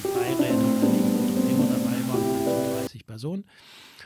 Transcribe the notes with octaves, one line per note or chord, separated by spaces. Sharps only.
G4
F#4
E4
D4
A2 C4
G3 B3 D4
G3 B3
C4
A2
B3 D4
C3
C3 E4 G4
C3 B4 D5